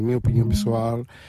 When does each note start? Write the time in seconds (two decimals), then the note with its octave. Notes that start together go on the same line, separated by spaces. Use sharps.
0.24 B2
0.35 A#2
0.46 G#3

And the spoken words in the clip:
minha opinião pessoal,